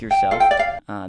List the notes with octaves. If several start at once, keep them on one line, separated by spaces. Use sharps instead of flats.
G5
F4 A4 F5
G5
D5
F5